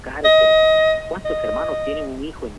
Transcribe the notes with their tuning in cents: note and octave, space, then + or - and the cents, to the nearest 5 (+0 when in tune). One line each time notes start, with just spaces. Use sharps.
D#5 +20
D#5 -5